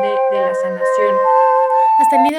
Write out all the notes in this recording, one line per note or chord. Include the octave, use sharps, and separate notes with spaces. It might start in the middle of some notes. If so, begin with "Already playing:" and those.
Already playing: C5 G5
D#5
C5
A5
A5
F5